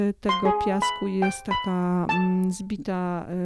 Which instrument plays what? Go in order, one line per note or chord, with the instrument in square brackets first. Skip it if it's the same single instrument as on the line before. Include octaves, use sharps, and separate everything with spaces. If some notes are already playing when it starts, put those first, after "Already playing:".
[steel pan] C6
G#4
B5
G5
B5
A5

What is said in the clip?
tego piasku jest taka mm, zbita,